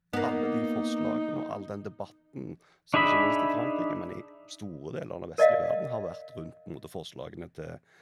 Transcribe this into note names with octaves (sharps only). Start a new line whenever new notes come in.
A#3 B3 D#4
D4 D#4 G#4 E5 B5
A#4 D5 D#5 F5